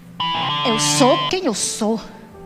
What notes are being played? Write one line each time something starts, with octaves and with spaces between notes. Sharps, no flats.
E3
A#2
C3
D3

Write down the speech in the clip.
Eu sou quem eu sou.